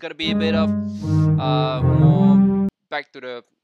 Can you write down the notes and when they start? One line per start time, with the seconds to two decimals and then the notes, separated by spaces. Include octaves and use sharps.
0.24 G2 G#3
1.01 G2 D#3
1.40 D3
1.78 F2 C3 D#3
2.17 G3